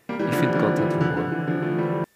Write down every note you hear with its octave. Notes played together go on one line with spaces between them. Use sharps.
G3 A#3
E3 G3
D3 F3
E3
D3 F3
E3 G3
D3 F3
D3
E3
D3 F3
F3 A3
E3 G3